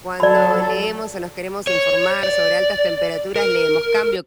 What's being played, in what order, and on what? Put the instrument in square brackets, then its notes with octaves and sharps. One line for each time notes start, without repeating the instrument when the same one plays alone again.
[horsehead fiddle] F#3 A4 [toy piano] D5 B5
[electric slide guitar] C#5
D5
A#4